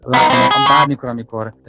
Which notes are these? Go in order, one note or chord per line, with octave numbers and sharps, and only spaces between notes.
B3 D#4
C4 E4
G#4
C#3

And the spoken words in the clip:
Látom, a, bármikor, amikor